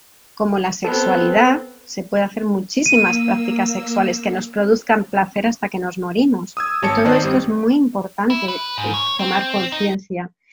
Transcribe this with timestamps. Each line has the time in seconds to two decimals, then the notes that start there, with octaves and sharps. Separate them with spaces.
0.84 B3 C4 A4 B4
2.86 A#3 E6 D#7
6.57 D#6 E6 G#6
6.82 G#1 C#5 A5 C#7
7.05 D#3 D#4 C5 D5 A5
7.23 G1 G3 C4
8.30 E4
8.48 B4
8.78 G#2
8.94 C#5
9.19 C4
9.72 D#4